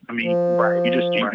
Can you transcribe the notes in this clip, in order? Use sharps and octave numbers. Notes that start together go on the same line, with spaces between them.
F3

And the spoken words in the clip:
I mean, right? You just right.